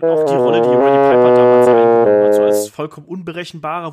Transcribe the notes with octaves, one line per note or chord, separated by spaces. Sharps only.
E3
D#3
C#3
B2
A#2
B2
C#3
B2
B2
A#2
G#2